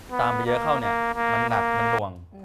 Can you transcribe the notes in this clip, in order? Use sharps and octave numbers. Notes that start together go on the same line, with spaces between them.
B3
A#3
A#3
A#3
A#3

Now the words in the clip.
ตามไปเยอะเข้าเนี่ยมันหนักมันหน่วง